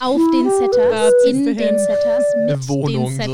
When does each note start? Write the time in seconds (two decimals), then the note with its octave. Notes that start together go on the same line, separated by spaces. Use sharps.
0.15 E4
0.43 G4
0.72 B4
0.90 A4
1.01 B4
1.59 D5